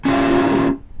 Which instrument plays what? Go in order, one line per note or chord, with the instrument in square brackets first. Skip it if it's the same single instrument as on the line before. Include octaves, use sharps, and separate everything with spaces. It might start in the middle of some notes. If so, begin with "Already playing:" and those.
[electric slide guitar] C#4 D4 E4 F4 G4 F5